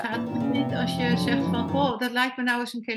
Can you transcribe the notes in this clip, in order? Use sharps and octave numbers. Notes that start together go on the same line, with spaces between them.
A#2 E3
A#2 D#3
C#3
B3
C3
F2 C3
F2
D#3
D3 F#3
C#3 A3
E3
F#2
E3
D#3 F3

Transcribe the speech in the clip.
gaat echt niet als je zegt van, goh, dat lijkt me nou eens een keer